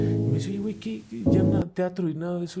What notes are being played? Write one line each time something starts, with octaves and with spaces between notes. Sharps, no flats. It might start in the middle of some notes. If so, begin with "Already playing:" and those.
Already playing: A1 A2 E3 G#3
G#1 G#2 E3 A3 C#4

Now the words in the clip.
Y me dice, oye, güey, ¿qué, qué? ya nada, teatro y nada de eso.